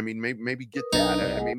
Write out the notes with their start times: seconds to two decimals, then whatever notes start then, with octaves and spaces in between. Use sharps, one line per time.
0.74 A#4 B4 D#6
0.93 B1 D4 D#4
1.21 C2 D5
1.37 G#4 D#5 F#5 G#5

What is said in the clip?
mean maybe maybe get that i I mean